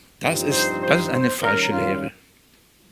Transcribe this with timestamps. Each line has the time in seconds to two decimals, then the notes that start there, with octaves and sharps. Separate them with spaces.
0.22 G2 F3 C4 D#4
0.51 C5
0.81 C5
1.10 C5
1.40 D#3 G3 C#4 A#4
1.69 F4